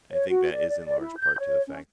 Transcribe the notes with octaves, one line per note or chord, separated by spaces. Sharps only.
C#5
F#4
D5
D5
D5
E4
G6
C#5
C#4